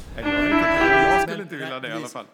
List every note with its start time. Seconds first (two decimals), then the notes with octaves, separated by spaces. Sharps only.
0.23 D4
0.52 E4
0.81 G4